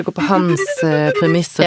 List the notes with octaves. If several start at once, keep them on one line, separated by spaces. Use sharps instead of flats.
D4
D#4
F4
G4
D5
C5
B4
C5
G#4
G4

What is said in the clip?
det går på hans eh, premisser